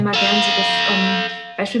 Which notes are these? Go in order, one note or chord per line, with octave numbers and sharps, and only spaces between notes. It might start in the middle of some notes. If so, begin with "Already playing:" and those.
A4 F5